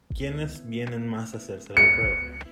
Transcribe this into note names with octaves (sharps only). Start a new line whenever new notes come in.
C#7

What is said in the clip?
quiénes vienen más a hacerse la prueba.